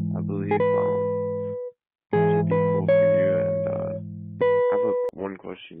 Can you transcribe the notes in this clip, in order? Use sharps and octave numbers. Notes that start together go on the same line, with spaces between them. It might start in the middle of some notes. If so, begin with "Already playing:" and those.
Already playing: G#2 E3
G#4
B4
G#2 E3 G#4
B4
C#5
B4